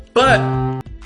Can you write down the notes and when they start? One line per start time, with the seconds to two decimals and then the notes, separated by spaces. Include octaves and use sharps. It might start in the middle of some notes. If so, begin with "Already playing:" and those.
0.24 C3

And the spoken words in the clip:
But,